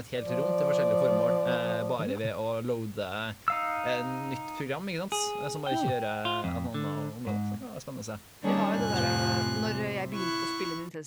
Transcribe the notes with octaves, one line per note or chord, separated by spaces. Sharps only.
F3 D5
D#4 F5 E6
G#4
G5
F4
F2
D3
G#2
D#3 G3 C#4 D4 G#4 C#5
F2 A2 C3 F3 G#5 F#6
C3
E4 C#6 F#6